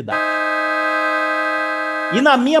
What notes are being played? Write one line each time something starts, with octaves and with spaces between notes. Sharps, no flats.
D#4 C5 E5 G#5